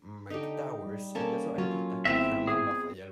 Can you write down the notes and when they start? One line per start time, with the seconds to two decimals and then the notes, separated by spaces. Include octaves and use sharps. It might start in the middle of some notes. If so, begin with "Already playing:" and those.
0.30 D3 D#4 G4
0.84 G3
1.15 A#3 C#4 A4
1.58 F#3 C#4 F4
2.05 G#1 B3 C4 E4 E5
2.47 G#4